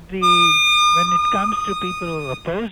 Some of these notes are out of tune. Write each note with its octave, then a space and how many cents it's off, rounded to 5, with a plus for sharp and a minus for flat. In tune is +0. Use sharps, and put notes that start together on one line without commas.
D#6 -45
D#6 -15